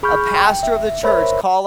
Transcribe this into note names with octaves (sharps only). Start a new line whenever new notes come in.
G#4 B5 C#6 F6 G6
G5
E5
A#4 C5 C#5 E5 B5